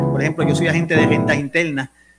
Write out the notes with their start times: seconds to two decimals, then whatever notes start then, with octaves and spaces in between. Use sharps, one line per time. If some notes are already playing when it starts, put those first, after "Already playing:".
Already playing: C#2 C#3 E3 B3
0.40 G1 F#2 E3
0.95 B1 A2 G3 B3 E4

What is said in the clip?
Por ejemplo, yo soy agente de rentas internas.